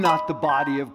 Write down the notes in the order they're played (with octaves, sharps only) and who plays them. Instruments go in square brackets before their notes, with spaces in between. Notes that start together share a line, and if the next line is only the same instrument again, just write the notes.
[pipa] D#5 B5
[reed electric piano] A#5 G6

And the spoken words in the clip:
not the body of